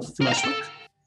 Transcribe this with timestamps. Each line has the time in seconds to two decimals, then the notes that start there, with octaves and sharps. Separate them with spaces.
0.21 A#4
0.27 F5
0.33 A#5
0.38 G5
0.44 A4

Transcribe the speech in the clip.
flashback